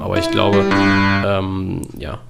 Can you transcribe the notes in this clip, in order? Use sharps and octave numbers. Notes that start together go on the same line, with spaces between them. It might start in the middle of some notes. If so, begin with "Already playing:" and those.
E4
G3
G2